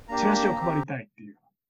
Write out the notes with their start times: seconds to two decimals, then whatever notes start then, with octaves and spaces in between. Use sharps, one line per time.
0.09 A#3 D4 G4 A#5
0.58 C4 G4